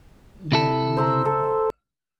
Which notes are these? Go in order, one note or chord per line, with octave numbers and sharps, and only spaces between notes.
C3 E4 A4
C5 E5 A#5
A4